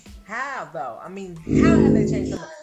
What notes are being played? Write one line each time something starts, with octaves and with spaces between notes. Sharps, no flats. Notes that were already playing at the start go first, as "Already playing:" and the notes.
G#1 D2